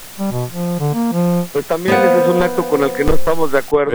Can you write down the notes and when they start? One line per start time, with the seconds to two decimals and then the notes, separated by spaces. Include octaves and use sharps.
0.19 G3
0.31 B2
0.50 F3
0.79 D3
0.94 A#3
1.13 F3
1.88 F3 A#3 B3 F#5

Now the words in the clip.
Pues también ese es un acto con el que no estamos de acuerdo.